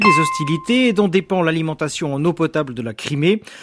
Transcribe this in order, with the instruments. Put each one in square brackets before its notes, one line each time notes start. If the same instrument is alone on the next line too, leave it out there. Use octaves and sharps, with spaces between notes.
[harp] C6 E7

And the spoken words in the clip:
des hostilités et dont dépend l'alimentation en eau potable de la Crimée.